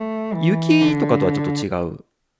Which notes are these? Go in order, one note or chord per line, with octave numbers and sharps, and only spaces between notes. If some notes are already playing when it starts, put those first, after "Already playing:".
Already playing: A3
E3
D3